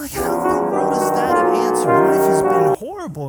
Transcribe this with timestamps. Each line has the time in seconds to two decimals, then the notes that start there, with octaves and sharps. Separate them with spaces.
0.15 E2 C#3 F3 G4
0.43 F#4
0.71 G2 D#3 F#3 G4
0.99 F#4
1.28 B1 A#2 F#3 F4
1.84 F#2 D#3 G3 F4
2.41 A#1 A#2 G3 F#4